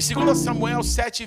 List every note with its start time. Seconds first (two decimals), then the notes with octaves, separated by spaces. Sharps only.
0.01 D3
0.16 A#1 C#4 E4
0.83 B1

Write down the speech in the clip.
2 Samuel 7,